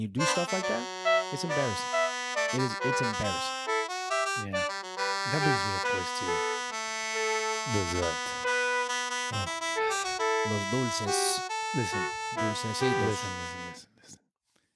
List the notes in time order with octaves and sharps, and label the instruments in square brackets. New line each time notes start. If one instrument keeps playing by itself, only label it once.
[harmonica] D4 [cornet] C5
[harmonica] B3
C4
A3
[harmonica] F#3 [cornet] D5
[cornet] E5
[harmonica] B3 [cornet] D5
[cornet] E5
[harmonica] A3 [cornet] D5
[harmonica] A3
G3
G3
[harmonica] F#3 [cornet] B4
[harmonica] G3
G3
B3
C4
[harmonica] E4 [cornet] A4
[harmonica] F#4
[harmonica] G4 [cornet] E5
[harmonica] G4
[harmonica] D4 [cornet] D5
[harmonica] G3
F#3
[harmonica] G3 [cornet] B4
[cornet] G4
[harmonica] B3 [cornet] B4
[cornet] A4
[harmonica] A3
[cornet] A4
[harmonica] A3
B3
[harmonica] B3 [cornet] B4
[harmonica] B3
B3
C4
E4
E4
[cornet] A4
[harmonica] G4
F#4
[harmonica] E4 [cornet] A4
[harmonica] F#4 [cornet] G4
[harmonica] A4
[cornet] F#4
[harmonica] B3 [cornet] E4
[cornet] G4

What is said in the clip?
you do stuff like that, it's embarrassing. It is, it's embarrassing. Yeah. And that brings me, of course, to dessert. Oh. Los dulces. Listen, Dulcecitos. listen, listen, listen, listen.